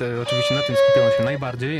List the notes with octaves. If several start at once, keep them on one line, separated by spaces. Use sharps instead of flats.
D5
C#5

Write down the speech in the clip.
E, oczywiście na tym skupiano się najbardziej.